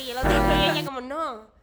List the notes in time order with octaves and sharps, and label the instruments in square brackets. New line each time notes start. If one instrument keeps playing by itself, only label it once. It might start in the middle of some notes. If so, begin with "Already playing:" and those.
[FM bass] G#1 [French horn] A#2 [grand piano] D#3 F4 [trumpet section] G3